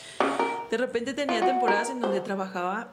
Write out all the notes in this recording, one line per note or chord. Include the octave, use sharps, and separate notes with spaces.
C#3
A#4
F4
F#4
A#4
C5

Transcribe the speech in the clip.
De repente tenía temporadas en donde trabajaba